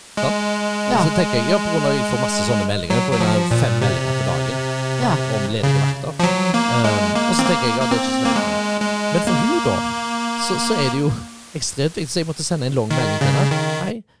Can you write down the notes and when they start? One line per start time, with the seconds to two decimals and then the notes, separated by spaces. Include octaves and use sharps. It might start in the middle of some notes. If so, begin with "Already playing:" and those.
0.17 G#3
2.90 F#3
3.12 F#3
3.21 F3
3.51 A#2
3.82 C3
5.63 C#3
6.20 F3
6.23 F#3
6.54 A#3
6.84 G#3
7.15 A#3
7.39 C4
7.46 A#3
7.80 A#3
7.91 C4
8.25 A#3
8.36 G#3
8.82 G#3
9.27 A#3
12.91 D#3
13.21 C#3
13.51 D#3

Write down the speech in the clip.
Sant? Ja. Så tenker jeg, ja, på grunn av at jeg får masse sånne meldinger, jeg får inn fem meldinger til dagen sant? om ledige vakter. Mm. Um, og så tenker jeg, ja, det er ikke så nøye for meg. Men for hun da, så, så er det jo ekstremt viktig, så jeg måtte sende en lang melding til henne. Hei,